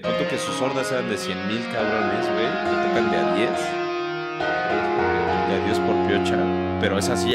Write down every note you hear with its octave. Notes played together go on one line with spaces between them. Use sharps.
F3 C5 D#5
D#3
C#3
G#3
F#3
F#3
A#3
G#3 D#4 F#4
F4
F#3
D#4
G#3
F4
G#3 F4
F#3
G#3 F4
F#3 D#4
D#3 F4
F3 D#4 F#4
G#2 F4 G#4
F2 F#4 A#4
F#2 F4 G#4
F4
F4
F4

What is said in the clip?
punto que sus hordas eran de 100 mil cabrones, güey. Te tocan de a 10. De 10 por piocha. De a 10 por piocha. Pero es así,